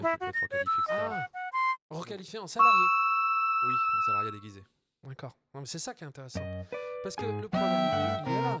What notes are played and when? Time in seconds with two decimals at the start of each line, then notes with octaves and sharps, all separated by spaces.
0.03 E4
0.20 F#4
0.34 A#6
0.51 C#5
0.67 E6
0.87 D#5
1.10 F#5
1.34 F#5
1.53 C6
2.59 C#6 E6
6.35 F#2 D#5
6.72 B4 D5
7.18 G#2 G#4 G#5
7.53 F#3 B3 E5 G5
7.92 G2 A3 F#5
8.27 C3 C4 A#4